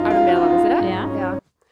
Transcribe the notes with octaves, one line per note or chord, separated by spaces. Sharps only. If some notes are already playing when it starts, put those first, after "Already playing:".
Already playing: F#2 F3 D#4 F4
F4
F#4
F4
D#4
F4
G#2 F#3 D#4
C#4